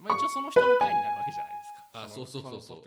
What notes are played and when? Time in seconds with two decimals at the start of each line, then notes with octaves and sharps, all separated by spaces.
0.10 C#6
0.56 B4
0.81 G#5